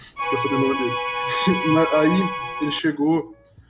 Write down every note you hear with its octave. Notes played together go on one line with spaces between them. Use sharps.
B4 G#5 C#6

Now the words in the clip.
que é o sobrenome dele. mas aí ele chegou